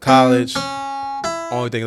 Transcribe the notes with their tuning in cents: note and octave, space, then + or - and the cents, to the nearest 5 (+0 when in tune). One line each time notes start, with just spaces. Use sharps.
C4 -20
C#4 -15
E4 +15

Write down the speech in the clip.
college. Only thing